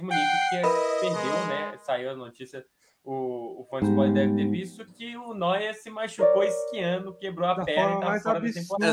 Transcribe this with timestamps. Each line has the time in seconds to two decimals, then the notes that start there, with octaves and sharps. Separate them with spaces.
0.11 F#5 G5 C7
0.63 E4 A#4 B4 D#5 B5
1.14 G#3
3.82 G#2 G3 B3 G4
6.19 A#4 C#5 D5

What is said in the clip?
de Munique que é, perdeu, né? Saiu a notícia, o, o Fansport deve ter visto que o Neuer se machucou esquiando, quebrou a da perna e tá fora da temporada.